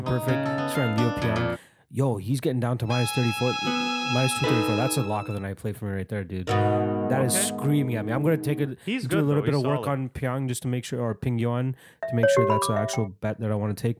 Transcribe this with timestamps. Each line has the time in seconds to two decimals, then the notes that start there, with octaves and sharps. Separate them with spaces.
0.06 D#4
0.28 C#3
0.46 A4
0.58 B3
0.75 F5
0.98 D4
1.22 F2
1.36 A#2
2.90 G#5 E6
3.67 B3
4.44 D#4 A4 B4
6.47 G#2 B2 D#3
12.03 E5
12.23 C#5
12.37 G4
12.50 B5
12.62 D6
12.76 E5
12.93 G5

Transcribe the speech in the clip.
Ho Perfect. Kang, yeah. He's fighting Liu Pingyuan. Yo, he's getting down to minus 34, minus 234. That's a lock of the night play for me right there, dude. That is Okay. screaming at me. I'm going to take it, He's do a little bit He's of work solid. on Pyong just to make sure, or Ping Yuan to make sure that's an actual bet that I want to take.